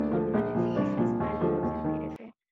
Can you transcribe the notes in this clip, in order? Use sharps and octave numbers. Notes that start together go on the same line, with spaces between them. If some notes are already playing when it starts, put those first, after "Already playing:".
Already playing: D2 D4
D3 F3
A#1
A#2 F3
C2 D4
A#2 F3
D#2
D3 F3
D#2
D#3